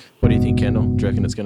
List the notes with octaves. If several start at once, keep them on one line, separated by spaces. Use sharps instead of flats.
F#1 G#2 B2